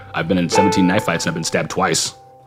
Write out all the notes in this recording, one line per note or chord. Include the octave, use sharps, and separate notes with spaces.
A4 B4 A5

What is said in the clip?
I've been in 17 knife fights and I've been stabbed twice.